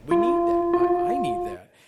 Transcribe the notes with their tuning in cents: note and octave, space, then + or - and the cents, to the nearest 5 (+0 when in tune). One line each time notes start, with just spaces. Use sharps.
F4 -30
F4 +20